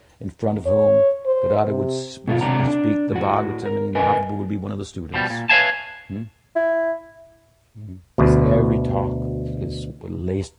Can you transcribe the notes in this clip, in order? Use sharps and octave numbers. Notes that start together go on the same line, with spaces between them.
C#5
C5
C3
B2 A3 F4
C3 F#3 A#3 D4 F#5 A#5
D4
A2 F#4
A#4
A#4 B4 D#5 G#5
B2 F3 G3
A#2
B4 C#5 E5 F5 G#5 A5
E4
D2 B2